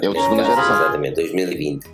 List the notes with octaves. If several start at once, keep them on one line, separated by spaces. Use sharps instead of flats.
C#4 A#5
A#5
F4 G#4 B5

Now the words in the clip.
É o de segunda caso, geração. Exatamente, 2020.